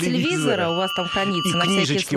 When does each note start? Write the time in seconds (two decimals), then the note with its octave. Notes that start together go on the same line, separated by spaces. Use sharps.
0.25 F6 E7
0.38 F#7
0.47 F6 F7
0.69 D6 F#7
0.84 F#7
0.90 D6 F7
1.12 D6 F7
1.34 D6 F#7
1.56 D6 F#7